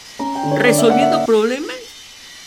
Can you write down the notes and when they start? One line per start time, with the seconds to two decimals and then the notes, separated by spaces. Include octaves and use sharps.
0.19 C#4 A#5
0.35 G5
0.43 D3
0.52 C#5
0.67 D3 D5
0.78 E5
0.90 A#3 F#5
1.02 E5